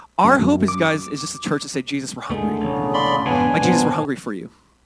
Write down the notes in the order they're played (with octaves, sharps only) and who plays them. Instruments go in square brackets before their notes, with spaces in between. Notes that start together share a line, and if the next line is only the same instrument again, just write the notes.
[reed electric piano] F#2
D6
[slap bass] D#2 D#3 A3 [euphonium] D3 [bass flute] G#3
[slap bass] E1 A1 [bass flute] C#3
[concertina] D5 B5 C6
[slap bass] G#1 F2 B2 [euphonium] B3 [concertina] D4 G#5
[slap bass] A#2 A#3 [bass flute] F3 [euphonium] B3